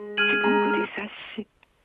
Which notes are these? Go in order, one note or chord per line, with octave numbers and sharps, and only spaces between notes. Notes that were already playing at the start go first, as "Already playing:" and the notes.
Already playing: G#3
G#3 F6 G#6 D#7 F#7
G#3 A#5
F6